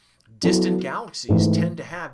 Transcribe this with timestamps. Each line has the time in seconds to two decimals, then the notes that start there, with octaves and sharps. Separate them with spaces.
0.43 F#3 B3 E4 A4
1.29 G#2 E3 A3